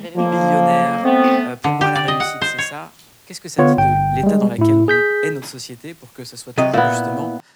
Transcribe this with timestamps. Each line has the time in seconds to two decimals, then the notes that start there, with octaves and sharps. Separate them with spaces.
0.16 F2 F3 F#3 A#3
1.04 A3 B3 C4
1.64 D3
1.81 G4
1.95 D5
2.08 D#5
2.20 F#5
2.41 C5
2.58 C#5
3.58 D3 B3 F4 C#5
3.78 G1 G5
4.23 G3 G#3
4.58 A2 E4
4.88 G#4 G6 B6
6.58 C3 F#3 D#5
6.74 A#2 B3 E4